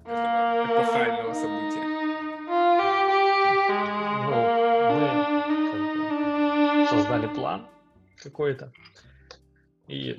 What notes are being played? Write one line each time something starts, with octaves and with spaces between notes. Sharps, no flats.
A#3
D#4
F4
G4
G4
G#3
A#3
D4
D#4
D4